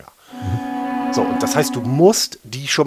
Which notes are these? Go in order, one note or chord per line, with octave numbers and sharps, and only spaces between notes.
B3 C#4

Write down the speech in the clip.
Jahr. So, und das heißt, du musst die schon